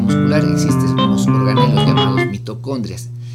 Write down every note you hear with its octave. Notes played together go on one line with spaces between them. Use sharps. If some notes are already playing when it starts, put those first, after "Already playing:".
Already playing: G2
D3
F2
C3
C2 C5
C3
D2 B4
G#4
C3
G#4
F4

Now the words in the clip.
muscular existen unos organelos llamados mitocondrias.